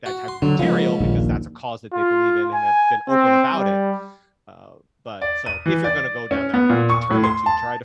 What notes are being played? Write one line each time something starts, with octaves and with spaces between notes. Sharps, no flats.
F#4
C6
D3 F#3
G#2 C#3 F3 A3 A#3
A#1 D#2 A#2
F4
G#5
C4
G3
D5
D#7
E3
D5
C#4
B3
A#2
C#6
A2
C6
A5